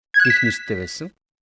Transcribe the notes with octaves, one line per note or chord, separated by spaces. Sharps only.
G#6
F#6
E7
B6